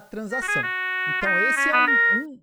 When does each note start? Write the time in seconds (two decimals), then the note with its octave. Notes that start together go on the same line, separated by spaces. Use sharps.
0.32 A#4
0.42 F#4
0.48 G#4
0.63 F#4
1.22 F4
1.26 D#4
1.57 C#4
1.73 B3
1.88 A#4